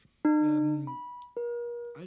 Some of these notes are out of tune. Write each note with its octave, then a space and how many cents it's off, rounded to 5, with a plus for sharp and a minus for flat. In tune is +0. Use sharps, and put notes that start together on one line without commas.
D#4 -45
B5 -15
A#4 +40